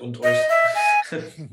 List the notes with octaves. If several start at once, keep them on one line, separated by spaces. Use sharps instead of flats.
D#5
E5
G#5